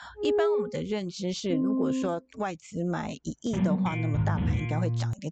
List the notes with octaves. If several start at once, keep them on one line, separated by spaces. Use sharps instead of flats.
G#4
C4
F#3 G3 A#3 B3
A#2
G#1
A#1 D#2 G#2 B3
A#2